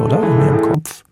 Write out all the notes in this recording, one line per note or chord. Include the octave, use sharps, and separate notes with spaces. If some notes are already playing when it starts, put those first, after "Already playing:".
Already playing: A3 A4
G#3
E3
A2
A2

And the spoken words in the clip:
oder? In Ihrem Kopf.